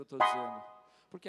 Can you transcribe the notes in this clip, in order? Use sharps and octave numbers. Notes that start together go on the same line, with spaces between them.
D#5 F#5 G#5 B5 C6 D#6